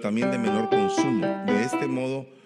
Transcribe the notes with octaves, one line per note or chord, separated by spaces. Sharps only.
G3
G4
G4
E4
G3
B3
E4